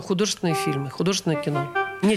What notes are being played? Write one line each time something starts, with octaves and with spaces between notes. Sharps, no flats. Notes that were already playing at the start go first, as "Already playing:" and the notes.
G4
D4
F4
G4